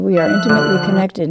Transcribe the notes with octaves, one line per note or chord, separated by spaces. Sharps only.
F3 E5 F#6
D3